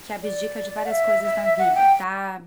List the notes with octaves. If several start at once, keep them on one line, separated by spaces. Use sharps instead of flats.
D5
F#5
E5
E5
F#5
G5